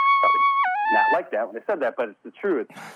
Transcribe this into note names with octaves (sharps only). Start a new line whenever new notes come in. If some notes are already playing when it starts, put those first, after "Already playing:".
Already playing: C#6
F#5
G#5
A5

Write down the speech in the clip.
probably not like that when I said that, but it's the truth.